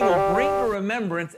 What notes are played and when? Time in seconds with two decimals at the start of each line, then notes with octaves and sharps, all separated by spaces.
0.01 G3
0.09 F3
0.17 G3
0.34 G3